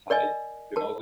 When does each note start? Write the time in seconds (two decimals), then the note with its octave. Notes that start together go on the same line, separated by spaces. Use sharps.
0.10 A#4 D5 D#5 G#5
0.76 A#4 A5